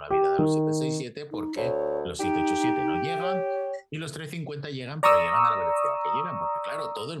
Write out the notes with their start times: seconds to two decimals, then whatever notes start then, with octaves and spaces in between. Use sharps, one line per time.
0.10 G4
0.39 D#3
1.31 D#4
1.56 D2 C#5
2.20 D#4 G4
3.22 C#5
5.03 D5 A#5 C#6 D#6 E6